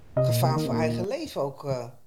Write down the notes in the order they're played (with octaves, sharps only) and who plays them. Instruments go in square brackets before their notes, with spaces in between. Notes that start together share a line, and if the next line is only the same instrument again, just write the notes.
[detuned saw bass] C3 [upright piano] D#5
[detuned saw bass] A#2
[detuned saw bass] C3 [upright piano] A#3
[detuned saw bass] D#3
C3
[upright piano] A#2 [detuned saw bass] D#3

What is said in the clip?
gevaar voor eigen leven ook eh,